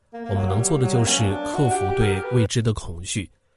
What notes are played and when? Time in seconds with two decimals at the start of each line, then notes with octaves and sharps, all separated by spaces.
0.13 A#3
0.25 A#3
0.37 F#3
0.49 G3
0.84 F#3
0.96 A#3
1.07 C#4
1.19 D4
1.54 F#4
1.72 G4
1.89 G4
2.01 A#4
2.12 G4
2.24 B4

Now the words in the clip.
我们能做的就是克服对未知的恐惧。